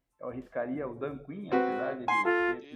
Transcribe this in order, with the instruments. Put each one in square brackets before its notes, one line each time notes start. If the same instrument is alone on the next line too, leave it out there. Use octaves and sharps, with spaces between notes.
[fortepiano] C4 F#4 B4
[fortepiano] G#5 [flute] C6
[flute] F4 [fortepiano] A4